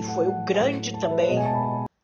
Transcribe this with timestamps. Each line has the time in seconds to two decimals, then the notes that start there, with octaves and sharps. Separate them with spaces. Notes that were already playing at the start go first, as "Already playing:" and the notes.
Already playing: A2 F#3 A3 A5
0.08 F#5
0.26 F#5
0.60 A2 F#3 A3
0.94 A5
1.03 E5
1.11 B4
1.20 C#5
1.28 B2 G#3 D#5
1.37 G#5
1.46 A5
1.53 B5
1.62 A5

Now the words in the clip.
foi o grande também